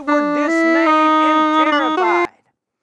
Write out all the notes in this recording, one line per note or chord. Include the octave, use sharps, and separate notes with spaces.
D4
E4
D#4
D#4
D4
D#4
F#4
F4